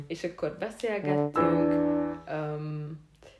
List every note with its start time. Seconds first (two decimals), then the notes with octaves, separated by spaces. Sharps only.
1.03 D3
1.36 E2 E3 D4 E6